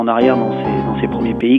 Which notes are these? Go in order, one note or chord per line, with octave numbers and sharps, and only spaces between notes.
C3 G3 C#4 E4 G5
C#2 C#3 G3 C4 G#5
C#2 C3 G3 A#3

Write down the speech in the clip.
en arrière dans ces, dans ces premiers pays